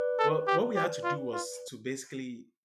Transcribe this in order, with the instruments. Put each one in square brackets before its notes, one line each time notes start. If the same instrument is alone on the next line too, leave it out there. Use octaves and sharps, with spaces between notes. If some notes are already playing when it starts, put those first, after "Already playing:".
Already playing: [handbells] B4 D5
[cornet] A4
G4
G4
F4
F4